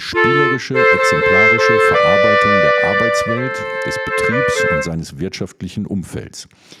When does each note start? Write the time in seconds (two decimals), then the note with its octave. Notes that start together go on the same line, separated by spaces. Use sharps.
0.14 F4 A4
0.74 A4 C5
0.97 A4 C5
1.21 A4 C5
1.57 A4 C5
1.93 B4 D5
3.26 D5
3.36 A4 C5
4.07 A4 C5
4.31 B4 D5
4.55 A4 C5